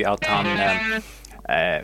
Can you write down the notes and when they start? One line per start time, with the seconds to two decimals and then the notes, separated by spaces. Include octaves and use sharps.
0.23 D#4
0.34 D3
0.45 F3
0.56 G#3
0.67 A3